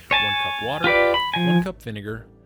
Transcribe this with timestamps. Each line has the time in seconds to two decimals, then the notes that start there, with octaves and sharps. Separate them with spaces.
0.11 C#5 G#5 A5
0.84 F4 G4 B4 D5
1.14 B5
1.34 F3 G#5